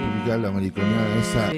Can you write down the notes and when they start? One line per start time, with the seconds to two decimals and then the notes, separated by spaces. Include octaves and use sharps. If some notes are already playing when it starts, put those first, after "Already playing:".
Already playing: F#3 A#3
0.76 F3 G#3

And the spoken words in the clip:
explicar la mariconeada, esa Sí.